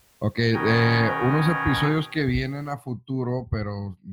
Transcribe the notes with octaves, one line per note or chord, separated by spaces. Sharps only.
B2 D#3 C#4 G5 G#5 A#5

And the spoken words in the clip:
Ok, eh, unos episodios que vienen a futuro, pero